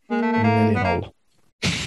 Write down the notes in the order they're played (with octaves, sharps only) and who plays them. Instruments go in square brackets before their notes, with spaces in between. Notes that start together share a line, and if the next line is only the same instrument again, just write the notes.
[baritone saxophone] G#3 [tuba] A#3
[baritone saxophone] A3
A3
[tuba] A3 [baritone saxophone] A#3
[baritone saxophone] B3
A#3